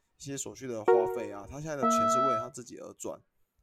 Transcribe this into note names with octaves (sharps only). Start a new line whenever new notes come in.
F#4 A#4
A#3 E5